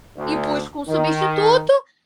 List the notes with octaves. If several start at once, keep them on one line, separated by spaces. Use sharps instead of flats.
D2
D#3